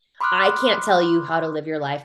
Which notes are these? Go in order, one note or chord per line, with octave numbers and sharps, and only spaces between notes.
B5 C6 D6 D#6 F6 F#6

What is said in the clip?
I can't tell you how to live your life.